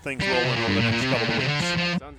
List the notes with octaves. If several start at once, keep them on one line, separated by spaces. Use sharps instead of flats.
G3
F3
C3
A#2
G2
A#2
A#2
C3
A#2
A#2
C3
D3
F3
F3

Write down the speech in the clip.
things rolling over the next couple of weeks. yeah, sounds